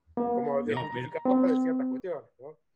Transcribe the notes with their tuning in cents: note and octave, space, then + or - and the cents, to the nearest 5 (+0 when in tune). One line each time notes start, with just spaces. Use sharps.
A#3 +45
A#5 +10
C4 -25